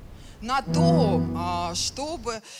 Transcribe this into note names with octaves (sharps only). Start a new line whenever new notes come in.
F#2 E3 B3